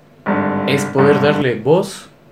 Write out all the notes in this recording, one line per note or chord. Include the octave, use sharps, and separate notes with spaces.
G#1 G2 D3
G#1 G2 D3